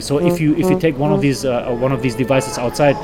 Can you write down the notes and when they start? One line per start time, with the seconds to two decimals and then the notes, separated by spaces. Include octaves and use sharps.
0.20 F3
0.62 F#3
1.06 G3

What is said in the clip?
So if you if you take one of these uh, one of these devices outside